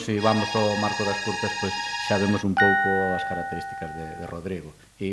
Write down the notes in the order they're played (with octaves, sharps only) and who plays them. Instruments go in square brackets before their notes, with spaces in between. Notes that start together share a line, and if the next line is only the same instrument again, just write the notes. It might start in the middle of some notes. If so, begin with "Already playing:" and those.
[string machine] G#5 A#5 G#6
[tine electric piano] G5 F#6 A#6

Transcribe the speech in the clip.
se vamos ao marco das curtas pois, xa vemos un pouco as características de, de Rodrigo e